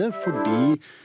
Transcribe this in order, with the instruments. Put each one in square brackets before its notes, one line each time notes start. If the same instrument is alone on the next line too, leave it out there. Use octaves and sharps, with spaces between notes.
[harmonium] G3 [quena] E5
[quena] C5
[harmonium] D4 A4
[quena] E4
[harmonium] G3 [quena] F4